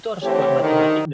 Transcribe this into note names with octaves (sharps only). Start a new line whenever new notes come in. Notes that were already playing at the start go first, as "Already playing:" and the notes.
D3 E3 A3 C4 G4 C#5
D3 D#3